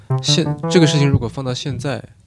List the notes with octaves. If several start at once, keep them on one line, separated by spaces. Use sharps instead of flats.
C3
D3
D3
E3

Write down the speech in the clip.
现这个事情如果放到现在，